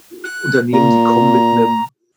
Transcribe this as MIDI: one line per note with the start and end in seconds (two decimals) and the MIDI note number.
0.23 0.59 90
0.73 1.70 46
0.73 1.83 82